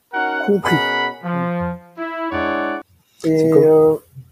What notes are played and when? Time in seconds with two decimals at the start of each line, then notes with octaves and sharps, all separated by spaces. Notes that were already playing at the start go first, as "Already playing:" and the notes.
0.13 C#4 D#4 F#4 A#4 F#5
0.63 B2 C#4 G#4 A#4 F#5 B5
1.23 F3
1.97 E4
2.30 G#3 D4 E4 C#5 D5 F#5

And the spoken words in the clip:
compris. Hmm. Et euh,